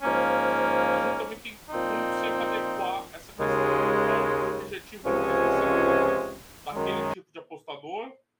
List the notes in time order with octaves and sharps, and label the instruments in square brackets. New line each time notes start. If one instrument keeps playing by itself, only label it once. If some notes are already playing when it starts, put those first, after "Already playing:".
[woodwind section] G#2 F3 A#3 C#4
A#2 F3 C4 D#4
D#2 C#3 G#3
C#2 C3 F3 G#3 C#4
F#2 D#3 G#3